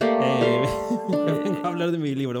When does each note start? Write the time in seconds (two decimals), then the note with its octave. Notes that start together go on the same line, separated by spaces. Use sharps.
0.01 A3 A#3 G4 D5
0.41 G3 A4 F5 C6
1.13 D4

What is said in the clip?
Eh, vengo a hablar de mi libro.